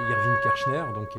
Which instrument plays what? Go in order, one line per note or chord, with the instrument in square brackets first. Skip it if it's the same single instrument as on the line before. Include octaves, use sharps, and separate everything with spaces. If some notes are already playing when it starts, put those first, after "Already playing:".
Already playing: [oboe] C#5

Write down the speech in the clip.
Irving Kershner, donc qui